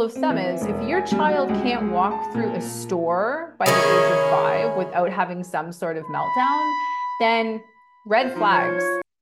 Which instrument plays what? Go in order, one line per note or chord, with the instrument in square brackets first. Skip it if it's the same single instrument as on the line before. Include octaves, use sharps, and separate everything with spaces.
[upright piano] C4
E3
E1
G#5
G3
F#4
C#2
G#3
A5
A#2
[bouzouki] D#3 C#4 E4 G#4
[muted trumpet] B5
[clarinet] F4 [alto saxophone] C5
[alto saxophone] F3 [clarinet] D#4
[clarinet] C#5
C#5